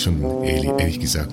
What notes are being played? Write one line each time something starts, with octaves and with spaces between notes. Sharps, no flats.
C3
C#3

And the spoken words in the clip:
schon ehrlich, gesagt